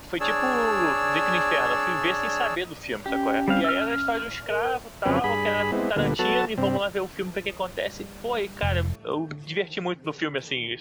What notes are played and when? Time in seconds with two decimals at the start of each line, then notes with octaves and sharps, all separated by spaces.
0.20 D4 G#4 C#5 D5 E6
3.06 C#4 G4
3.48 G3 C4 F5
3.64 E6 F6
3.82 F6
4.47 A#4
5.06 F2 C#3 F#3 C4 C#4 B4
5.24 G2 G#4 B5
5.72 G#3 B3 C4 E4
5.96 D2 A#2 D3 G3 B3
6.19 F#3 B3 F#4 A4 A5
6.58 G2 C3 C4
8.62 F1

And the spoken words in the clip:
Foi tipo Drink no Inferno, eu fui ver sem saber do filme, sacou? É? E aí era a história de um escravo tal, que era com Tarantino, e vamos lá ver o filme, ver o que acontece. Pô, e cara, eu diverti muito no filme, assim.